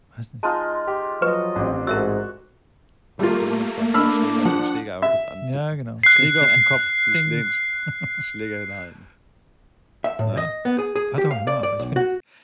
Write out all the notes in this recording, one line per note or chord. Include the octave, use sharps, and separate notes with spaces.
G#3 D#4 F4 A5
G4
F3 F#3 B4 D#5 C#6
A1 C4 D4 G4
G#2 F#4 A4 A#4 E5 E6
G3 A3 A#3 F4
D4 B5 E6 F6
F3 F#5
E5
F#6 C7
E5
A2
D#5
B3
G#4
G#4
G4
F5
D5
D5
B1
F#4